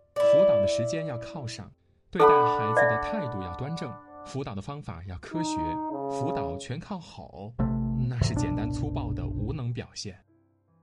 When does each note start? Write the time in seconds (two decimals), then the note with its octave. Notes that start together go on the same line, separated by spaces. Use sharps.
0.16 E4 D5
2.20 D4 A4 F#5 B5
2.77 D5 E5
5.34 D#4
5.92 C#3
7.59 A1 C3 A3
8.21 E2 G#2 C3 E3
8.35 G1 C2 B2 D4